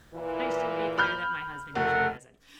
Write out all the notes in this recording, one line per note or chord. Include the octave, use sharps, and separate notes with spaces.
A#2 E3
B5 F6 G6
F1 A3 A#4 F#5